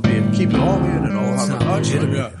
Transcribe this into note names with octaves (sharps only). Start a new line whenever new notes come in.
G1 A2 G3
A1 D2 C#3 C4
G3
G#1 A#2